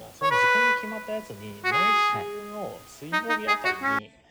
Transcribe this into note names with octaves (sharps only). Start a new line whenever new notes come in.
C#5
B4
F#4
G#4
D#4
D#4
G#4
F#4
C#4